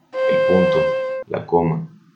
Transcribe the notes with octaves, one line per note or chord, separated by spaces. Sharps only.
C5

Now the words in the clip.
el punto, la coma,